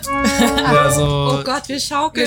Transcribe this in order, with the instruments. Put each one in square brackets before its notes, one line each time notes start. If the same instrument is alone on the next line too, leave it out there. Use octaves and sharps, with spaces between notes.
[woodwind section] C#4 C#5
D3
D3 D5
D5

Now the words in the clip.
ja, also oh Gott, wir schaukeln.